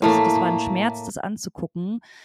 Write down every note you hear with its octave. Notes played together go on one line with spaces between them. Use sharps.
A2 A3 A#3